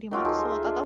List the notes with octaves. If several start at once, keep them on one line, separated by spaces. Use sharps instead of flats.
D#3 F#3 F4 G4
D#4 F4 G#4 A4
C5 D#5 G#5
E5
D4 F4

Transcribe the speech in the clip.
dimaksud atau